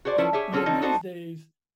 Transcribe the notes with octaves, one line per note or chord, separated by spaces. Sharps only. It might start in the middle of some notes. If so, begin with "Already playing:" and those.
F#4 G#4 C5 D5
C#4 E4 F4 A4 B4 C5
G4 G#4 C#5 E5
D3 C4 C#4 F4 G#4 A4
D3 F3 C4 C#4 D#4
D4 D#4 F#4 A4 C5 D#5